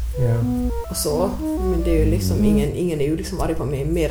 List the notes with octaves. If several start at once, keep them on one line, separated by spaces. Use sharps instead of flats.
B4
B3
A#4
E5
B3
D#4
F#4
D5
G#2
F#2
G#3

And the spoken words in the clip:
Ja. och så. Men det är ju liksom ingen, ingen är ju liksom arg på mig mer.